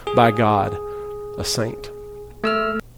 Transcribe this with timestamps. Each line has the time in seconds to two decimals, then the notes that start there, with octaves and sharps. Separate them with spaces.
0.07 G#4
2.44 A3 E6 F6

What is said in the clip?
by God a saint.